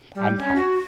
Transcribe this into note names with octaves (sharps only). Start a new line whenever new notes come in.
G3
C#4
F#4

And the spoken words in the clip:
安排，